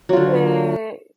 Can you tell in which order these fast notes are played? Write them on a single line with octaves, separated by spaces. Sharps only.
F#3 F4 D3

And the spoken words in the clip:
eh,